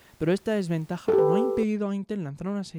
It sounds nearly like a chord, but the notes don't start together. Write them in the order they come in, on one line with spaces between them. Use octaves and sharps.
A4 G4 B4